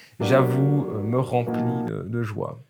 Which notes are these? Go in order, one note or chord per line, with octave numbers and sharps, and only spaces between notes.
F#3 A#3 D4 G4
A#2 F3 A#3 D#4 F#4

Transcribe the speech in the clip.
j'avoue, euh, me remplit de, de joie.